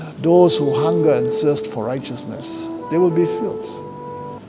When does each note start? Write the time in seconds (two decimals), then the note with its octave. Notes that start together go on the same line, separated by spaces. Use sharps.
0.21 B2 A3 A4
1.92 B2 G3 B3 D4
2.35 E4
2.78 B4
3.07 A4
3.35 A4
3.63 D3 G3 B3 B4